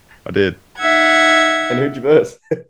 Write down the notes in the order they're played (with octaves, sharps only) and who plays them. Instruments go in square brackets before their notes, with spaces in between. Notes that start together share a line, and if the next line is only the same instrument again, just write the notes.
[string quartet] D#4 E5 F#5 G#6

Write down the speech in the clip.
I did. And who'd you verse?